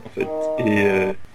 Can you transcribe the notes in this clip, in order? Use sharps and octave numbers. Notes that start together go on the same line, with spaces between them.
D#3
A#5
D4
B3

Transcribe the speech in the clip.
en fait, et, euh,